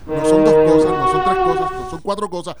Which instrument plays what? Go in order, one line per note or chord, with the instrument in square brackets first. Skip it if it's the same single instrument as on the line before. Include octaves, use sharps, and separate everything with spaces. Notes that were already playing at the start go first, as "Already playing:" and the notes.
[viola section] D#3
F#4